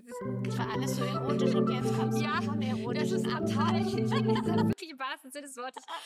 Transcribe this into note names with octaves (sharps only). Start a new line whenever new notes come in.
B4
B2 G3 C5
A4
C3 G3 B4
C5
D5
E5
C3 F#3 A3 D5
C5
D5
E5
B2 A3 G4
A2 G3
C3 F#3 A3
A2 G3 E4
F#4
G4
F#4
B2 A3 G4
G4
A4
A2 E3 G3 A4